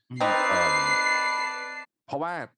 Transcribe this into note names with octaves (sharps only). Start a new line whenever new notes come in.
C4 D#4 B4 D5 A5 C7